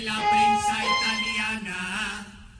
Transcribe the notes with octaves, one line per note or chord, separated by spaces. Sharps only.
G#4
C6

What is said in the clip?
la prensa italiana